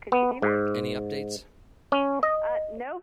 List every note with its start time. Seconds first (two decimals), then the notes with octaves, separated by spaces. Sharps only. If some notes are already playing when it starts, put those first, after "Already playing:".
0.12 B3
0.42 G#2
1.92 C#4
2.23 D#5